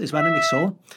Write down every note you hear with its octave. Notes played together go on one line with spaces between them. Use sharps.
E5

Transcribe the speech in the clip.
Es war nämlich so,